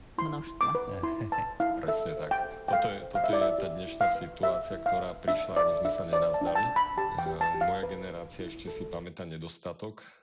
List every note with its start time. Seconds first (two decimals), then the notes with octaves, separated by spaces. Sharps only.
0.18 E4 C6
0.47 E4
0.61 D6
0.75 B4
1.03 E4 C6
1.32 B4 A5
1.60 E4 F5
1.88 A4 E5
2.17 C5
2.31 G5
2.45 A4
2.68 G5
2.73 A4 F5
3.01 C5
3.15 F5
3.24 E5
3.30 E4 D5
3.41 E5
3.58 G4
3.87 E4
4.01 F5
4.15 B4
4.43 G4 E5
4.72 E4
4.86 F5
5.00 B4
5.28 D4 E5
5.56 A4 D5
5.85 D4 E5
6.13 C5 D5
6.34 A5
6.41 D4
6.47 G5
6.55 A5
6.69 D4
6.76 B5
6.98 G4 A5
7.18 G5
7.26 G4
7.41 A5
7.54 G4
7.61 F5
7.83 B4
8.11 B4
8.40 E4
8.67 A4